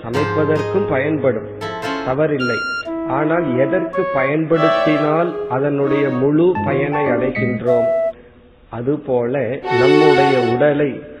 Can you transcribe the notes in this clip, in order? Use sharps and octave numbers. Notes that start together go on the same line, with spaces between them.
G#2 F3 G4 C5
D#4 G#4 D#5
F3 E4 A4
C#4 E4 F4 A4 C5
F6
E4
C#5
C#5 D5 E5 G5
G#4
D#4 C#5
G2 G#3 A5
D#3 F4 C#5
G5 A5 C#6
B3 D4 F#4 G4 D5
A#2 G#3 D#5 B6 C#7
E5
F#4 A4 F#5